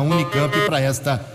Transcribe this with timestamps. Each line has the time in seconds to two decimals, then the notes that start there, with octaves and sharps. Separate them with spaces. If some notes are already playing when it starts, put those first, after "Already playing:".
0.11 F3
0.32 G#3
0.52 G#3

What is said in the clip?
Unicamp para esta